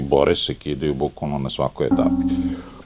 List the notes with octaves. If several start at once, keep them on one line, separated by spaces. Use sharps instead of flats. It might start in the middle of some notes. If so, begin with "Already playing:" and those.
E1 F#3 C4 C#4